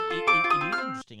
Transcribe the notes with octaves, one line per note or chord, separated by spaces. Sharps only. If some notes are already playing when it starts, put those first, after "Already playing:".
Already playing: A4
F4
C4 D6
F4
D#6
C4
F6
C4